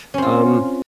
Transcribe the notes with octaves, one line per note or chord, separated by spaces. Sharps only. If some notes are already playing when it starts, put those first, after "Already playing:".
C4 C#4 F4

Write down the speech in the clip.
ähm,